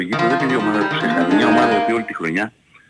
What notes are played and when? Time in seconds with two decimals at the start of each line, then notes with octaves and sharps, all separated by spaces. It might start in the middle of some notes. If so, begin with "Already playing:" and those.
0.12 D#3
0.19 F3
0.30 F3
0.40 D#3
0.49 F3
0.59 F3 D#4
0.74 G#3
0.81 G3
0.91 D#3
1.00 F3 A#3
1.10 F3
1.15 C4
1.20 F3
1.28 G#3 D4
1.41 G#3 D#4
1.51 A#3
1.57 G3
1.62 G#3
1.71 A#3